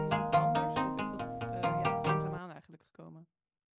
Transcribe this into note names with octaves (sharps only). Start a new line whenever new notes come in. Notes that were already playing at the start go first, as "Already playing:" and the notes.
Already playing: D#3 A#4
G#3 A#3 G#4
D#3 F3 F4
A#3 D#4
C4 D#4
G#3
A#2
A#2
D#3 F3 F4
G3 A#3 G4
D#3 G3 G4